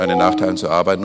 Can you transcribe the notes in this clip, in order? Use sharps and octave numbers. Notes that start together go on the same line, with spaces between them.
B4
G#5
F#5
D#4